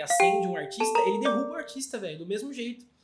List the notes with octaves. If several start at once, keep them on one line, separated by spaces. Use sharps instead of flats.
F5
G4 G5
A4 A5
A#4 A#5
D5 D6